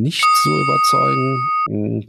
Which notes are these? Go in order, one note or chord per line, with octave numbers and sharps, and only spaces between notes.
D#6 C#7